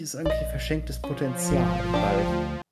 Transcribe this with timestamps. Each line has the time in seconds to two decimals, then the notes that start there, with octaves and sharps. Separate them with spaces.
0.26 A#1 D5 D#5
1.04 F3 C#4
1.50 G#1 G#2 B2
1.94 D4 G4
2.28 D2 G3 A3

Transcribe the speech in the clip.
ist irgendwie verschenktes Potenzial, weil